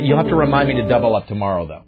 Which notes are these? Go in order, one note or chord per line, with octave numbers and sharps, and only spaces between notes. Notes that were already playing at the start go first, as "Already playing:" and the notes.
Already playing: C3 D4
A3
C2
D4
C3
D5
C4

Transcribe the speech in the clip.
You'll have to remind me to double up tomorrow, though.